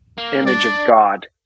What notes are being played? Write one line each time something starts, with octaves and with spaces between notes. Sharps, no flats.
A#3
D4 D5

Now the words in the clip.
image of god